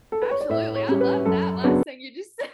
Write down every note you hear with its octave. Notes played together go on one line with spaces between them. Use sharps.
A4
B4
C#5
D5
A2 E5
C#5
G3 C#4
B4
F#2 A4
C#3 F#3 B3 D4